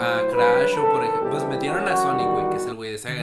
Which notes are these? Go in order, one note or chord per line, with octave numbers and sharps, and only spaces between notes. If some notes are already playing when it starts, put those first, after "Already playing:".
Already playing: A2 F#3 C5
G2 F#3 B4
F#2 D#3 F#3 A4
E2 C3 E3 G3 G4
F#2 F#3 F#4
E2 D#3 G3